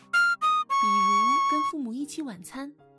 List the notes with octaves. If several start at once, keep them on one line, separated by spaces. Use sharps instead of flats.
F6
D#6
C#6